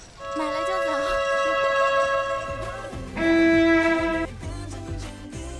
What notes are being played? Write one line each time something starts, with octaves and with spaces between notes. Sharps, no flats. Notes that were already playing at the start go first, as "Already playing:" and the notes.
C#5 E5
E4